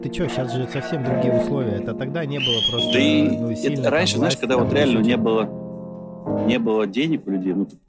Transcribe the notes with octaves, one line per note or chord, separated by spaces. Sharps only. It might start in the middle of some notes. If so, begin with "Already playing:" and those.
Already playing: F3 A#3 E4
A#2 F3 G#3
A#2 F#3 A#3 D#4
F2 C3 E3 G#3 C4
G#2 D#3 G#3 B3 D4